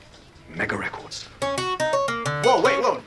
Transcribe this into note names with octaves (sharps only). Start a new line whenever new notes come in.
C#4
F#4
D#4
C#5
A#3
D3
F#5
C#4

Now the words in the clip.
Mega Records. Whoa, wait, whoa.